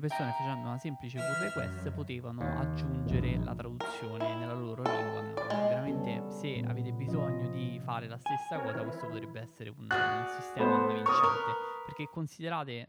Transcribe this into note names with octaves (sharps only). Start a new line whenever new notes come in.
E5 G5 A#5
E3 E5 F6
F#2
D#2
A#1 G#2
A#4
E4
A4
D5
G#3
C#3 G3 B3 C#4 A4
A#2 B3
C3 F3 C#4 F4 D#5
G#5
C4 A#4 C#5
E3 E4
F#4 G#4 D5 F#6
A3 B3 C5
A#4 C#5 C#6 D#6
A#4 B4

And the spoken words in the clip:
persone facendo una semplice pull request potevano aggiungere la traduzione nella loro lingua a navi. Veramente se avete bisogno di fare la stessa cosa questo potrebbe essere un, un sistema vincente. Perché considerate,